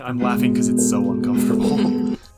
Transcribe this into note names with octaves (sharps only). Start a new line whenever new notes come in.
B2
G#3
B2
B2
B2
A4
B2
B2
B3
G#3
A4
A4
B3
B3